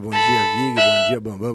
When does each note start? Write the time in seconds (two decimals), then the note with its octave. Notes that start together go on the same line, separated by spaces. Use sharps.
0.12 A4 B5
0.77 E5 F#6